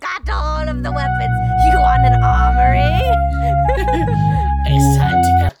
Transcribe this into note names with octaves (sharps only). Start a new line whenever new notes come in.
B1
B2
B1 F#5
A#2
A#1 F#5
A#2
B1
A#2
C#2 F5
C#3
A#1 G#5
G#2 D#3
C#2
C#3
F2 F#5